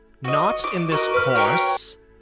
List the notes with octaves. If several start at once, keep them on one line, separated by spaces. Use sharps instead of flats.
F#4 D#5
D5 D6
F#4 A#4 D#5
B4 F6
F#4 A#4 C#5 G5